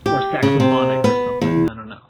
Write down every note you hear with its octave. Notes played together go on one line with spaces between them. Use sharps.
G4
C#3
C3
B3
E2